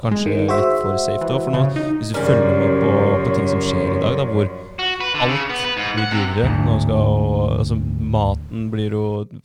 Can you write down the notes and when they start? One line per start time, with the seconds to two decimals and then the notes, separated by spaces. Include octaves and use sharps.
0.11 G#3
0.26 D#3
0.49 F#4 C5 E5
1.21 E3
1.54 C#3
1.76 D#4
2.14 F#2 C#3 F3 G3 C#4 A#4 C#5
4.79 F#4
5.00 B4
5.14 D3
5.28 C#3
5.50 B3
5.64 B4
5.77 G#2
5.98 F#5
6.12 C3
6.43 D2 G#2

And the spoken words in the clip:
kanskje litt for safe òg. For nå, hvis du følger med på, på ting som skjer i dag, da, hvor alt blir dyrere. Nå skal, altså, maten blir jo